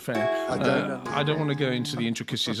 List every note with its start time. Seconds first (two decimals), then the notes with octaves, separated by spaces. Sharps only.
0.14 E4 F#4 G#4
0.51 G3 C4 D4
1.06 D3 G#3 A#3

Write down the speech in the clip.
fan. I don't Uh, I don't want to go into the intricacies.